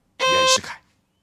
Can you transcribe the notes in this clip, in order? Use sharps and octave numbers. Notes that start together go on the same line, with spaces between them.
C5